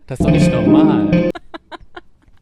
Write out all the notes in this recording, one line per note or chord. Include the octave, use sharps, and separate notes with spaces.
D2 F#3
F3
D#3
F3
D3 G#3 D#4 F#4
F3